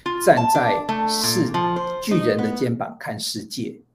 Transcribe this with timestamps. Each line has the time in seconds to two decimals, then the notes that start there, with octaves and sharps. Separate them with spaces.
0.06 F4
0.37 A5
0.55 D4
0.89 A3
1.24 A#2
1.54 F3
1.76 C5
2.11 D#4
2.38 B3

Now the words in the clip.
站在世。巨人的肩膀看世界。